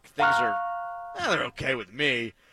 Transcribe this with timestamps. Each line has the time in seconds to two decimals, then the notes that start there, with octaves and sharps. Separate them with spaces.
0.20 F5 F#5 A#5 C#6 F6 F#6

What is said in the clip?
Things are, eh, they're okay with me.